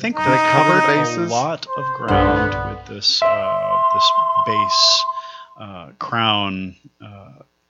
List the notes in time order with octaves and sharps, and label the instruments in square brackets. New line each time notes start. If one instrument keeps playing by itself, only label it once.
[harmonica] D#4
[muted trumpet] C5
[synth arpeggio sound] B1 G2 C5 [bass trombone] D3 [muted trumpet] B3
[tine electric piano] E5 [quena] C6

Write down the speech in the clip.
think Did we've cover covered a lot of ground with this uh, this base uh, crown uh, that